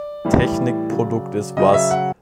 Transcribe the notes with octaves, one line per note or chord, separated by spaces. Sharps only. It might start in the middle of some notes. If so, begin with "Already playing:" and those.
Already playing: D5
A2 E3 G3
C#3 F#3
C#3 F#3 D#5
E5
F#5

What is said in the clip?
Technikprodukt ist, was